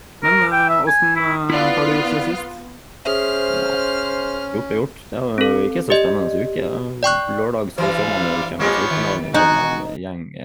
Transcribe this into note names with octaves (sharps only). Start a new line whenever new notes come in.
A#4
G5
E5
G#5
E4
B3 E4 F4 D5
C#4 G#4 C5 E5 F6
C4 A4
G4 D5 D#5
D5 G5 C#6 F#6
D3 E3 G3 C5 F5
F3 G3 A#3 B3 C#5
D#3
D#4 F#4 F#5 G#5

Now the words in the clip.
Men eh, åssen uh, Hva har du gjort siden sist? nei, gjort er gjort. Det var jo ikke så spennende uke. Lørdag så, så man jo Champions League-finalen i lag med en gjeng